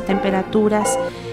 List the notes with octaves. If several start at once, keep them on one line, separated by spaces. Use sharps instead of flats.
D4 G#4 C5 G5
C5 G5 B5